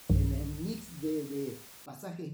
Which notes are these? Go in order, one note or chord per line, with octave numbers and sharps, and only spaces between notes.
B1 G2 D#3